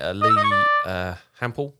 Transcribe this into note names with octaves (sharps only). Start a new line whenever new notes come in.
D#5
E6
D#5
C#6
D5